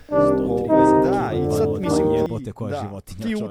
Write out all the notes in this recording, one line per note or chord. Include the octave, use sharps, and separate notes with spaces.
C2 C3 D#3 D4
C2 C3 D#3 D#4
F2 D3
D#2 D#3 D4